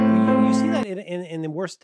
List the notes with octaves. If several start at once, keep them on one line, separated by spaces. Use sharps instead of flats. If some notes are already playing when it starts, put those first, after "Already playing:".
Already playing: A2 C4
C4